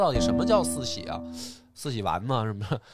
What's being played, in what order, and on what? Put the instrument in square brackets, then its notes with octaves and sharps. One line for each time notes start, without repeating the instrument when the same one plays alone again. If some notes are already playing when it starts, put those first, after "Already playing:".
[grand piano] E2 [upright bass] B3 [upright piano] D5